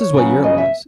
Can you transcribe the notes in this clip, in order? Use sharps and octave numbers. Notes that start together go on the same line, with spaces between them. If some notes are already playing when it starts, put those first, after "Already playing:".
Already playing: C#5
E2 C#3 F#3
D#5
E5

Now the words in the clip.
is what year it was.